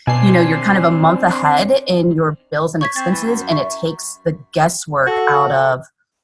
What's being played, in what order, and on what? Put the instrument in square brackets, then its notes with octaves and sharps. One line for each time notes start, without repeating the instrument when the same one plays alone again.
[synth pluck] B2 [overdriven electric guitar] C4 D4 [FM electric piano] G#5 C7
[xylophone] C#6 G#6 B6
[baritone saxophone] C4 [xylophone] A6
[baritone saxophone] E3
F#2
[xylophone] E5 C#6
[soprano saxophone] F#4 [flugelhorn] A4